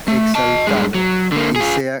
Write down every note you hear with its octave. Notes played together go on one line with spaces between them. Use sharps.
A3
D#5 A5
G2 G#3
F#3
D3 A#3
F4 G#4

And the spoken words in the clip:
exaltado y sea